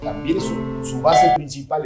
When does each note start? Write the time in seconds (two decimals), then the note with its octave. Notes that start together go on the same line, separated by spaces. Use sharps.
0.02 D3
0.38 C3 A3
1.12 G3 D#5 F#5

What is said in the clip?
también su base principal